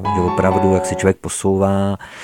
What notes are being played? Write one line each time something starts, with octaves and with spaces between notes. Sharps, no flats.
G#2 G#5 B5
F#3 A5 C#6
B5
C#4 F#5 A5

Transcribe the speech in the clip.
Že opravdu, jak si člověk posouvá,